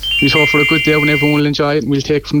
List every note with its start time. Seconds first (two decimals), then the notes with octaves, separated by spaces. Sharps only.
0.03 G7
0.11 F7
0.19 D7
0.27 F7
0.36 C7